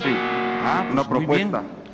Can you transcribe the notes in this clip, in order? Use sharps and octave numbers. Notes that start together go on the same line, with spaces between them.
A#3 F#4